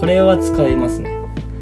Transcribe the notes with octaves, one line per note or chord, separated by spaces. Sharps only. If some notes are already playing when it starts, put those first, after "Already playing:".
E4